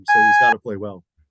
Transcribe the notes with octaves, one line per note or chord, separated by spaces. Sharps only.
G#5